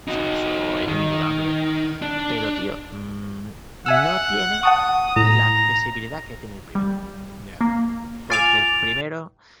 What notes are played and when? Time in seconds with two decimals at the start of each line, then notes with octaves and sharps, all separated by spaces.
0.08 D#4 F#4
0.88 D#3
2.02 D4
3.86 E5 F#5 G#5 E6
4.63 F#5 A5 C#6 D#6
5.16 A2 A#5
6.75 G3
7.61 A#3
8.30 F4 G#5 D6 A6 D7 F7